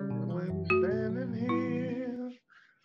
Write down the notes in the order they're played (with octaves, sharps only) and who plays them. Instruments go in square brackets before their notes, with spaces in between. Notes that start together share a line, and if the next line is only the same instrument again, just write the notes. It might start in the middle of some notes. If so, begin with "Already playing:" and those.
Already playing: [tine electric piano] G3
B2
E3
F#2
[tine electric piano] A3 [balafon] F#4
[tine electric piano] B2
F#3
A2
[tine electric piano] G3 [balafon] E4
[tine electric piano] E3
C4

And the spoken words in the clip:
We're standing here.